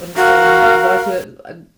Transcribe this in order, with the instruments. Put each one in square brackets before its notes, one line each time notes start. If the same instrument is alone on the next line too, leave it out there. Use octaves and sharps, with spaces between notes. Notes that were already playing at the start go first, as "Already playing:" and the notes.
[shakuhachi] F#4 [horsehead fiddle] A#4 F5